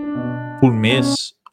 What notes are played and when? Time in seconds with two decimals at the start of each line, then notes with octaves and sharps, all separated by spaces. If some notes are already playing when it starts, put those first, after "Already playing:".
Already playing: D4
0.15 B2
0.90 B2 C#4